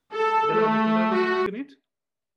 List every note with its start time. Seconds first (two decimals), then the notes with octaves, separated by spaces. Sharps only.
0.13 A4
0.54 A3
1.14 F#4